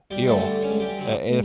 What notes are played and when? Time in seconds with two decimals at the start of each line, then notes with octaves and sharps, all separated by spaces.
0.11 G3 G4
0.28 G2 D3 G3 A3 A4
0.62 C#4 C#5
0.80 G3 G4
0.97 D3 F#3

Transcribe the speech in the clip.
i år. Mm. Eh, Är det Mm.